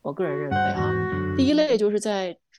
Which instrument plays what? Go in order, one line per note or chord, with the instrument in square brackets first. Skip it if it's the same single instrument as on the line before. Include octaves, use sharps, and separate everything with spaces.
[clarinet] F#4
[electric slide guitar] G2 C5 [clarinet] F#5
[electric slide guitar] E2 G#2 [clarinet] F#4
[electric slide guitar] F#2 D3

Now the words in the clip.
我个人认为哈，第一类就是在